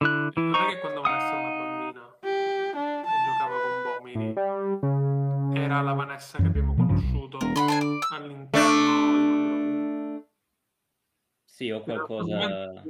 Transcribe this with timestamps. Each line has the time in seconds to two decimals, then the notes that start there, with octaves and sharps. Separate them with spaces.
0.01 D3 E4 F#6
0.37 E3 E4
0.54 D#4 C5 A#5 C#6
0.72 C#5
1.05 D#4 F5 F#5 D#6
2.25 G4
2.76 D4
3.07 A5
3.49 B4
4.15 A2
4.37 G3
4.83 C#3
6.39 F#2 E3
6.55 C#2
6.78 B2 F3 B3
6.89 A#1 G2 C#3 F3
7.02 B1
7.41 E1 A#4
7.56 D3 F#5 B5 C6
7.68 D4 C5 G#5
7.81 D5
8.02 E6
8.54 A3 D4